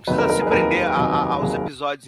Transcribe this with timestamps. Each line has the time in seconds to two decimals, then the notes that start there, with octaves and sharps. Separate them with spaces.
0.07 F1 D#2 D#3 F#3 B4
0.18 A#4
0.30 A#4
0.42 G#4
0.47 B4
0.52 F1 D#2 D#3 F#3 A#4
0.97 F1 D#2 D#3 F#3
1.41 F1 D#2 D#3 F#3 G#4